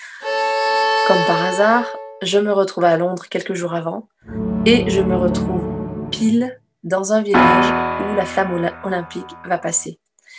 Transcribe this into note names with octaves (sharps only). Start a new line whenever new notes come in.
A4 C#5
A1 D#2 A2 D3 F#3 A3
E2 B2 E3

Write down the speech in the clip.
Comme par hasard, je me retrouve à Londres quelques jours avant et je me retrouve pile dans un village où la flamme olympique va passer.